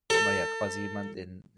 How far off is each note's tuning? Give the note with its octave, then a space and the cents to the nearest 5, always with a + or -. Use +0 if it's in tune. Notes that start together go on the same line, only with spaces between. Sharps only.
A4 +35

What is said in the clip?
mal ja quasi jemand in